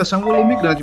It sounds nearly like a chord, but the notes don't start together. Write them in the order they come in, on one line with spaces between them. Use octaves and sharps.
A#5 F5 C#6 D5 F#5